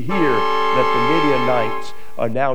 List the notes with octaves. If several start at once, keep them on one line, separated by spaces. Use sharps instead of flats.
G3 C#4 A4 C6